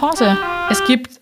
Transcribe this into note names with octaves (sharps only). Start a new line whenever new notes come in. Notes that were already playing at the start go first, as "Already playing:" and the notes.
G4
F4
G4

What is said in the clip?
Hause. Es gibt